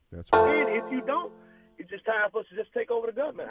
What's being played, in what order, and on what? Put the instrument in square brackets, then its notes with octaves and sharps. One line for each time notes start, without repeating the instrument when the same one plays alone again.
[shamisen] F3 A3